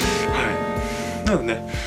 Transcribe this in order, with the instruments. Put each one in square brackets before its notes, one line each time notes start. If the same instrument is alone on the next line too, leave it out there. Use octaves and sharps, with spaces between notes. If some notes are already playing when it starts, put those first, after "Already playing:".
[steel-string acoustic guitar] A#3 A5 [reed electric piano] B3 G#4 G#6 [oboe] D#4